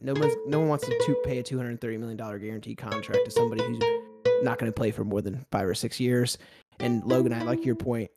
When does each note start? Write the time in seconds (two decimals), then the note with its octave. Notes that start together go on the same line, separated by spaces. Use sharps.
0.15 G#4
0.22 A#4
0.52 G#4
0.82 B4
0.91 A#4
1.00 B4
2.92 C#5
3.14 B4
3.36 A#4
3.59 B4
3.81 A#4
4.25 B4
6.80 G4
7.10 E4
7.40 E4